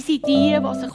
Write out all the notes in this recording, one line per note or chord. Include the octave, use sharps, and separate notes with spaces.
D5
G2 E5
C4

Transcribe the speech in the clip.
sind die, die sich